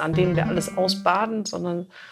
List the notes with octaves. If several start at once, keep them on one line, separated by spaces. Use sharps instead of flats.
D#3
F3
D#3
A3
G3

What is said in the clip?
an denen wir alles ausbaden, sondern